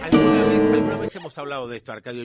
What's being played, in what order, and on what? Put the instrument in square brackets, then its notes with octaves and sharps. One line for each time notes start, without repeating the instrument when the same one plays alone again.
[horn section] A2 [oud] D3 D5 [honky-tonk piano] D#3 [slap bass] G#3 B3